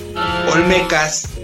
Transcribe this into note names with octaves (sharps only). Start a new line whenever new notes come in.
E3 F3 A5 E6 F6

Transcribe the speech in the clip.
olmecas,